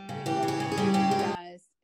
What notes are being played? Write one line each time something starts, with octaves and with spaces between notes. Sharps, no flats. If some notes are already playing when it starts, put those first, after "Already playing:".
Already playing: G3
C#3
E3 G4
C#3
G#4
C#3
G#4
G3
C#3 G4
G#3
F4